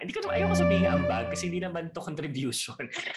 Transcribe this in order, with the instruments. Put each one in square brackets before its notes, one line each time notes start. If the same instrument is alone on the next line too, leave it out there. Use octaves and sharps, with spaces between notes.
[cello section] F2 D5